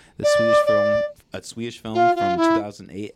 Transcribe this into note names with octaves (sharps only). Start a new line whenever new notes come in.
D5
D5
F4
F4
E4